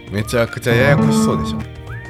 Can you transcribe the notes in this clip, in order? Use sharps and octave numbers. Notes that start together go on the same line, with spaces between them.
B2
A2
D#3
A3